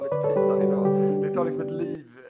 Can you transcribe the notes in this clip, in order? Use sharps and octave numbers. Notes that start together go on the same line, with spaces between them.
C#5
D3 B4 D5
A4 C#5
G3 G4 B4
G4
G3 F#4
D3 G4
D4
B3
D4